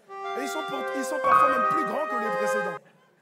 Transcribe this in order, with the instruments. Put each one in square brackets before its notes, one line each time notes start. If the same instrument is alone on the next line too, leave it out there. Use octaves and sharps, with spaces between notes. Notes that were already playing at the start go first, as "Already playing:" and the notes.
[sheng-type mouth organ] G4
F5
F5
G4
C5
C5
C5
C5
[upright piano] C#6
[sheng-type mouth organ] C5 [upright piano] D#6
[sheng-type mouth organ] D#5
G4
D#5
D#5
G#4
C5
G#4
G#4